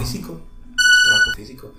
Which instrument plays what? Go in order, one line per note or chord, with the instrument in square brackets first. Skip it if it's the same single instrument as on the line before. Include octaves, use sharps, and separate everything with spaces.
[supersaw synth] F#6